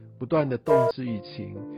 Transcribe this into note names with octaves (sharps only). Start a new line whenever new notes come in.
A#4 D#5 E5 B5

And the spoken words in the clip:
不断的动之以情，